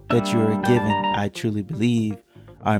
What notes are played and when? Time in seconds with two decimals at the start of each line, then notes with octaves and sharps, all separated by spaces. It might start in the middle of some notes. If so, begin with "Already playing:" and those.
0.10 G3 A#3 D4 E5
0.63 G3 A#3 D4 G5
0.77 A5
0.90 A#5
1.04 A#5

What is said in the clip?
that you are given, I truly believe, are